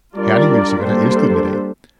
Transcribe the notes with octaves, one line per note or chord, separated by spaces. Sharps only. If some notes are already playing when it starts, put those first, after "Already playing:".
G3 D4 F4 A#4 D5
G3 A#3 D4 A4 C5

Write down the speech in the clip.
Herning ville sikkert have elsket den i dag.